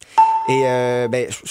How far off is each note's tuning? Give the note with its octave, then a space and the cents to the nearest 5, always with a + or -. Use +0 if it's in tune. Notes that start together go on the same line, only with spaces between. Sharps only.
A5 +20